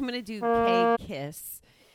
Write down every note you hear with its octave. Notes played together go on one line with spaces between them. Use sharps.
A#3